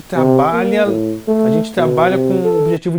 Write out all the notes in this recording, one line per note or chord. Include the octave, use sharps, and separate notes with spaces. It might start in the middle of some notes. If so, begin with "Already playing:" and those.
C3
A#3
A2
A3
B2
C3
A4